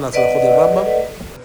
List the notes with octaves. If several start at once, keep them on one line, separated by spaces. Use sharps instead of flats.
B4 D5 D#5 F#5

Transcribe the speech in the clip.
la Salahot del Rambam,